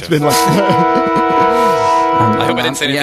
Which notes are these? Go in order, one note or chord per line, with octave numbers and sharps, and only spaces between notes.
E4 A#4 B4 E5 F#5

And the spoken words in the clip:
It's been like I'm- I hope I didn't say anything.